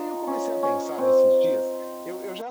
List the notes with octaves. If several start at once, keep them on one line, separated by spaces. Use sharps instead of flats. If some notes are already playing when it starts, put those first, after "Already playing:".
Already playing: D#4 F4
C#4
C#4
C4